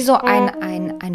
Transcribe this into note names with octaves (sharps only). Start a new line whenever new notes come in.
B3
D#4